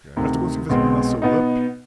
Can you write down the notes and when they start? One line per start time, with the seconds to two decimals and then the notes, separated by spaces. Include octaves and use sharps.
0.17 D2 C3 D#3
0.69 B1 B2 G#3 C4
1.22 B2 B3 D#4